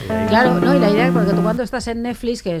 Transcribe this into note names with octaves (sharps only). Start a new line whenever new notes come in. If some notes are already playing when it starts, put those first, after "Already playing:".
A3
A3
F3
F3
D4
F3
F3
F3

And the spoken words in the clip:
Y ahí es- Claro, no, y la idea, porque tú cuando estás en Netflix, que